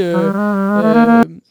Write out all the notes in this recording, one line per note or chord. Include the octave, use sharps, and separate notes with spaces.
F#3
G3
G3
G#3
G3
G#3
A3
A#3
A#3